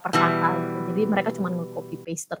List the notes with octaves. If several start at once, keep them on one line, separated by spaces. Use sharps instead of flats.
B2 E3 G3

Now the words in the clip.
per kata gitu. Jadi mereka cuma nge-copy paste